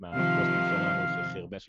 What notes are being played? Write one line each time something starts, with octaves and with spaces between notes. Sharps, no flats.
C3 D#3 F3 F5